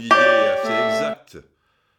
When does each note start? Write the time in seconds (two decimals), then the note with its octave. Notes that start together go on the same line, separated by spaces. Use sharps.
0.11 G4 C#5 D5
0.63 A3 E5